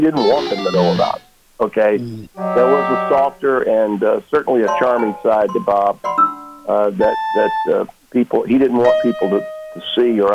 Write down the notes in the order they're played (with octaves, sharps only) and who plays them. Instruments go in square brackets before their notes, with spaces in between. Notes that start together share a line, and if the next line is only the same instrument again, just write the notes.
[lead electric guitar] A4 A5
F4 G#4
F5 G5
G4
F3 A4
A2 F#5
[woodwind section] F#3 [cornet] G4 [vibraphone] D5 D#5
[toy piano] C#5 D5 F5 A5 C6
B4 G#5
C6
D5 F#5 B5 C6
D4 E6
[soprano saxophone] A5
[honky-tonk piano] D#5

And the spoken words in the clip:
didn't want them to know about. Okay, mm. there was a softer and uh, certainly a charming side to Bob uh, that that uh, people he didn't want people to, to see or